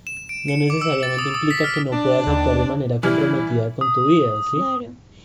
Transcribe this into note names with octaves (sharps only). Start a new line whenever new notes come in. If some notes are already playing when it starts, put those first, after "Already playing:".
E7
D7
C#7
D6
E6
A6
D#6
D#6
B6
F6
D4
D#2
E3 G3 E4 F6
D#6